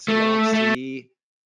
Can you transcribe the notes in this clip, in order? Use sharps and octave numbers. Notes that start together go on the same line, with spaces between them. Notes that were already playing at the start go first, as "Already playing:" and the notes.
A3
A3